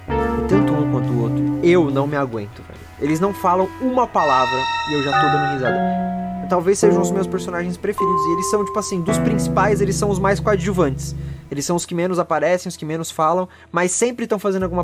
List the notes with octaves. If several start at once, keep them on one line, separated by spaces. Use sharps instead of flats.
C#2 A#3 A4
C3 D4
E4
A#5 E6 A#6
D3 F#4 G5 D#6 F#6 A6
F#3 F5 G#6
F3 B3 A4
G4 C6
C#2 E3 B3 E5